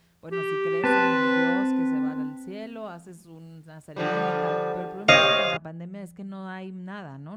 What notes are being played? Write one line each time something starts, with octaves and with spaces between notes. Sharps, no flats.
G4
C4 B4 A5
D3 F3 G3
G4 C5 C#5 D#5 F5